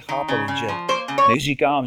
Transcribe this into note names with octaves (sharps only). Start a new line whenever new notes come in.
D#3
C#3
C#3
F3
A#3 C5
C#3
C#5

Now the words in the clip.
chápali, že neříkám,